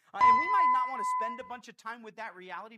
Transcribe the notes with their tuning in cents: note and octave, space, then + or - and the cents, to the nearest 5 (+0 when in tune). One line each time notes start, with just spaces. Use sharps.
B5 +30